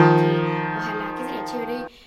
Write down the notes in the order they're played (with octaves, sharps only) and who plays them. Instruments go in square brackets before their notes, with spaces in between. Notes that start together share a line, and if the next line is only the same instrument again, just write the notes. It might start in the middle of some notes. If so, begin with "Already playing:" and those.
Already playing: [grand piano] D#3 F3